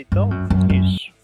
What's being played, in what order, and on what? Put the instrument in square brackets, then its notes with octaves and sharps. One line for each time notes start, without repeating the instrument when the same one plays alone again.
[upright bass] G2
F#2
F#2
F#2